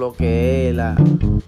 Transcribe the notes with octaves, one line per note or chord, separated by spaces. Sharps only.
E2
D3 E3 F3 D4
F1 G#2